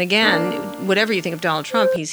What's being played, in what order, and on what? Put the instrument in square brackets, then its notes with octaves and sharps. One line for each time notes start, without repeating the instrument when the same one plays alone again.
[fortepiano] A#3 D4
[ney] C5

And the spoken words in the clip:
again, whatever you think of Donald Trump, he's